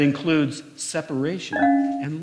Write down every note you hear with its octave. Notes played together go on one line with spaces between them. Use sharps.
C#4 D4 D#5 F5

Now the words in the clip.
includes separation and